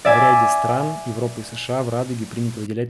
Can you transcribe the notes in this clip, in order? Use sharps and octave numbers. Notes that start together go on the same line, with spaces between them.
D5 E5 G#5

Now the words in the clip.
в ряде стран Европы и США в радуге принято выделять